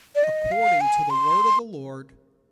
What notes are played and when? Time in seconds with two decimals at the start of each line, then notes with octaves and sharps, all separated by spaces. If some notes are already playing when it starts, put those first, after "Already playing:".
0.15 D5
0.24 D#5
0.51 F5
0.81 G#5
1.10 C6